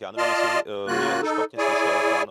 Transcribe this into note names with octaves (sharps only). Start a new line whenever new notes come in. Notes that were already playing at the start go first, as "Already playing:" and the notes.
F4 D5 D#5 A5 C6 F6
C#3 A#3 F4 F#4 F#6
D#4 A4
E4 G#4 C#5 D5 G#5